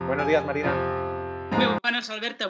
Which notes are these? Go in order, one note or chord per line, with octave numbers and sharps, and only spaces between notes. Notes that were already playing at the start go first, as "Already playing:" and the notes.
Already playing: F2 C3 F3 A#5
G#5
F2 C3 F3
G#2 F3 G#3 A#5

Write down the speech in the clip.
Buenos días, Marina. Muy buenas, Alberto.